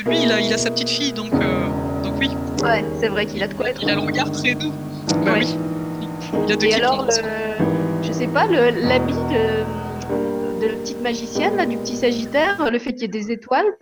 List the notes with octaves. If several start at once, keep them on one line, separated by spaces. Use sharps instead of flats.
B2 A#3 E4 G#4
E1 E2 C#3 G#3
D#2 D#3 G3 C#4 G#4
G1 G2 D#3 G#3
A#1 G#2 E3
E2 D#3 G#3 D#4 G#4
G#1 G#2 E3 G3
E1 E2 B2
G2 G3 A#3
A#2 G#3 B3 G4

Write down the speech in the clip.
lui, il a, il a sa petite fille, donc, donc oui. Ouais, c'est vrai qu'il a de quoi être. Il a le regard très doux. Bah oui. Il a Et alors, le, je sais pas, l'habit de, de, la petite magicienne, là, du petit Sagittaire, le fait qu'il y ait des étoiles,